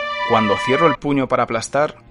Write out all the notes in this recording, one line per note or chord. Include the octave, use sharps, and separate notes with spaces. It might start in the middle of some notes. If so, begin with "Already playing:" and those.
Already playing: D5
B5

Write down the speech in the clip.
Cuando cierro el puño para aplastar,